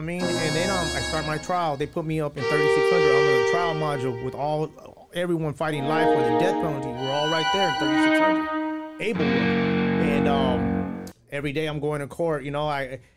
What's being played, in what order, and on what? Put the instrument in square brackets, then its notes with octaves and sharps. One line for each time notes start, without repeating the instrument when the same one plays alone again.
[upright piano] B1 F2 C4 [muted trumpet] C#5
[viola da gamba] G4 A#4
[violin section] A#3 D#4 G#4
G5 B5 F#6
[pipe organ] D#4
[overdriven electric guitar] F#2 A#3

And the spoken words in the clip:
mean? And then um, I start my trial. They put me up in 3600. I'm on the trial module with all everyone fighting life or the death penalty. We're all right there in 3600. Able row. And um, every day I'm going to court, you know, I